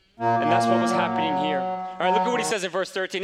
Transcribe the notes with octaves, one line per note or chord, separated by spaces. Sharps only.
A#2 A#3
A#2 A#3
A#2 A#3
F#3
F#3
F#3
D#3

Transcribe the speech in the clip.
And that's what was happening here. All right, look at what he says in verse 13.